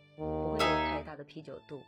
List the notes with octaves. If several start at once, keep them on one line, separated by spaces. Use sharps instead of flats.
D#2 D#3
D#4 E5 G#5